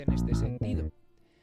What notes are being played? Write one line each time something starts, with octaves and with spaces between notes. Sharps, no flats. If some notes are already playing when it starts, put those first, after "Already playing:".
A#1
A1
B2
G#2
D#2